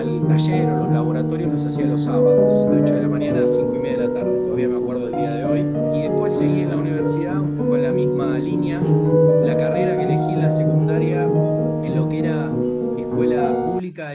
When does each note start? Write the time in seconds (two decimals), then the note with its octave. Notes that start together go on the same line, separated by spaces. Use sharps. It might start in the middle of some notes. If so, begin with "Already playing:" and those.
Already playing: D#3 A#3
0.22 D#3
0.52 A#3 F#5
0.83 D#3
1.13 A#3
1.44 D3
1.75 D3
2.06 B3
2.13 B4
2.25 D5
2.37 G#3 D#5
2.67 D3
2.83 D5
2.97 D3
3.21 D5
3.28 B2 B4
3.52 A#4
3.59 B2
3.75 A#4
3.90 B3
3.98 A#4
4.21 F#3 D5
4.52 B2
4.82 B2
5.13 D3 F5
5.44 D3 D5
5.75 A#3 D#5
6.05 F#3 G#4
6.36 D3
6.67 D3
6.98 D3 A#4
7.29 D3
7.59 B3
7.89 F#3
8.20 D3
8.51 D3
8.81 D#3 G#4
9.05 B4
9.12 D#3
9.28 D5
9.43 A#3
9.51 D#5
9.74 F#3 F5
9.98 F#5
10.04 D#3
10.19 F5
10.35 D#3
10.43 D#5
10.66 D#3
10.78 G#4
10.89 A#4
10.96 A#3
11.12 G#4
11.28 D#3
11.35 D#5
11.58 A#3
11.89 D#3
12.19 A#3
12.51 B2
12.81 A#3
13.11 B2
13.38 F5
13.42 A#3 F#5